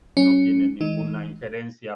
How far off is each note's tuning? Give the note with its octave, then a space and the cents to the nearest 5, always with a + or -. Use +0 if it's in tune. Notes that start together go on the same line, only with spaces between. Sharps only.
F#3 +20 C#4 +0
E3 -40 G#3 +10 D#4 +0